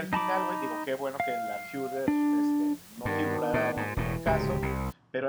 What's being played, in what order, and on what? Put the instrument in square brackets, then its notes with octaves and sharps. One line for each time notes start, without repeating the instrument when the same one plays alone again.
[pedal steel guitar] D#4 A5 B5 D6
F5
D4
[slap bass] G2 [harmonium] D#3 B3 D4
[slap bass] A2
G#2
[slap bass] E1 A2 [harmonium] E3
[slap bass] D1 C#2 G#2 [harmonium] G4
[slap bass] C2